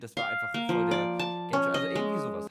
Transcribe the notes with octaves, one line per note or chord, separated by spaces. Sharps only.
F5
A#3
F3
D5
A5
C#4
D#5
G#3